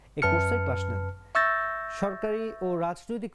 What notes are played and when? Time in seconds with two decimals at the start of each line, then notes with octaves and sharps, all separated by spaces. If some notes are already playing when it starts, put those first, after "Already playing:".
0.22 F#2 B4 A5 F6 C#7
1.35 E5 C#6 E6 G6 A6 A#6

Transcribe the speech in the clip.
এ কোর্সের ক্লাস নেন। সরকারি ও রাজনৈতিক